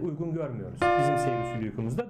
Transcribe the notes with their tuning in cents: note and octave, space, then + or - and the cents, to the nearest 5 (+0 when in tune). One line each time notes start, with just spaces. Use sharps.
F4 +10 D5 +20